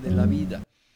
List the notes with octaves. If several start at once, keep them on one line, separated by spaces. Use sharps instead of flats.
F#2 F3 F#3 G#3